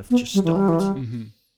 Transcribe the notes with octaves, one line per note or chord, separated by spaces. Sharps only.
B3
G3
E3
G3
E3
G3